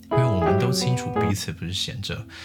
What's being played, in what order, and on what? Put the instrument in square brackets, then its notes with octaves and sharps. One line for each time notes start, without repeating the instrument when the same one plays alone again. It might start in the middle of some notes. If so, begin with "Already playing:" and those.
[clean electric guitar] E4 [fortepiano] G#4
[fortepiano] G#4
[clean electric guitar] F#3 [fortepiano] G4
[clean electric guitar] B3
[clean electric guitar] A2 [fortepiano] G#4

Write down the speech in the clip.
因为我们都清楚彼此不是闲着，